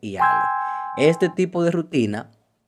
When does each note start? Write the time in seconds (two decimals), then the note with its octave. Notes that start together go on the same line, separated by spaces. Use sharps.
0.20 G5 G#5 C6 E6 G6 G#6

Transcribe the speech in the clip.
y ale. Este tipo de rutina